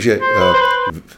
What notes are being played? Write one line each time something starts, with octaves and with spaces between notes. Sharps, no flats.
C5
B4
C5
B4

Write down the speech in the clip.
že eh,